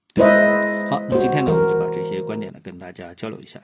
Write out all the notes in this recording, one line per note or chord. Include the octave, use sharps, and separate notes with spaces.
G#3 E4 B4 C5 D#5 E5
F#4 C5
E3 A#4